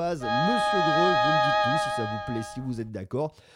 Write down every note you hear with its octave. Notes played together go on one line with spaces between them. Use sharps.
D#5 G#5